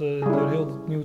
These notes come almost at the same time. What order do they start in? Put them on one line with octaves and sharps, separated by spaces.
G#4 G3 E4 C#4